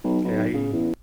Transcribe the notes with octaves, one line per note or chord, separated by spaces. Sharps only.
B1
B1
C#3
E2